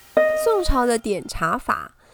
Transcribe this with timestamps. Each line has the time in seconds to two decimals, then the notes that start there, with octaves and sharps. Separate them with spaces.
0.17 D#5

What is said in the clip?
宋朝的点茶法，